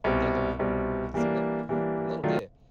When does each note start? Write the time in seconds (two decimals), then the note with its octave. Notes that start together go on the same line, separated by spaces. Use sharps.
0.04 C2 B2 G3 C4
0.59 C2 B2 G3 C4
1.14 E3 G3 A#3 D4
1.69 E3 G3 A#3 D4
2.24 D#3 F#3 A3 D4 F4